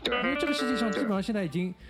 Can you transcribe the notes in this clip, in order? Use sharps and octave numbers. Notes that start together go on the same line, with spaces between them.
B3
F3
D4
D4
D3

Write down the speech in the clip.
对因为这个世界上基本上现在已经